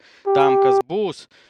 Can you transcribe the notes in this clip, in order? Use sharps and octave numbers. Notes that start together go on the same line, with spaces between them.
G4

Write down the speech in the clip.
tām, kas būs.